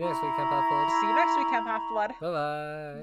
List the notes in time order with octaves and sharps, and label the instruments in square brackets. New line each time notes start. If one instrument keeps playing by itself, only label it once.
[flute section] E4 A#5 B5 C#6